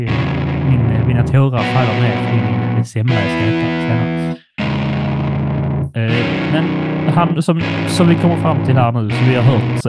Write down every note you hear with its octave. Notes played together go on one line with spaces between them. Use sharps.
E2 C#3 F#3
A#2 F#3 B3 F#4
E3 B3 E4
E2 C#3 G#3 D#4
D#3 F#3 C#4
G#2 E3 G#3 C#4
B2 A#3 D#4 F#4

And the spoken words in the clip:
eh, min, mina tårar faller ner i min semla jag ska äta senare. Eh, men han som, som vi kommer fram till här nu, så vi har hört, så